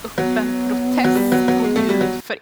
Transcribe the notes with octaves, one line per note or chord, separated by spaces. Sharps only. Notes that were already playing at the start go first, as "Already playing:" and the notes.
F#3 B3
F#3
G3
F#3
F#3
G#3
A3
G3
F#3